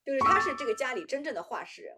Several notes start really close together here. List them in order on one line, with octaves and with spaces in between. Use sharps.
C#6 E6 D6 A6